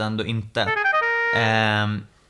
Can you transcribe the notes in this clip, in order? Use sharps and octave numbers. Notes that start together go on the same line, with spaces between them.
A4
G#4
G5
D#5
A#4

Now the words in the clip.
ändå inte. Eh,